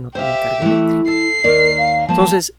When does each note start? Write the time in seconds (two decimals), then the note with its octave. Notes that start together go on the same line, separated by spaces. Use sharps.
0.15 G4 C5 E5 F5
0.62 E3 A3 E4
1.08 A4 C7
1.44 D#2 A#3 A#4 D5
1.78 F5
2.09 F3 A#3 A5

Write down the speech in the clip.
no tienen carga eléctrica. Entonces,